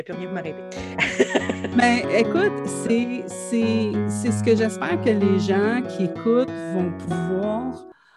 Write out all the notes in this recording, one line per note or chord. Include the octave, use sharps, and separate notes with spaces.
F#3 B3
F#3
F#2
F#3
F#2
F#3
C#3 E4
G#3
C#3
B3
F#3
F#3
F#3
G#2
G#2 G#3
G#2
F#3
G#2
G#2 G#3
F#3
C#4
E3
E3
E3
F#2
E2 F#4
E2